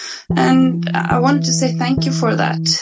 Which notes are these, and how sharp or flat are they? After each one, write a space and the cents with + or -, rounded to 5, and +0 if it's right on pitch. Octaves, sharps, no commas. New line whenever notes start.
F3 -40
E3 -5
E3 -25